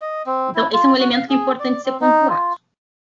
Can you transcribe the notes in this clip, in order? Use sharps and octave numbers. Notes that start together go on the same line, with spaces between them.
D#5
C4
E4
F4
F#4
F5
G#4
D5
C4
D#4
F4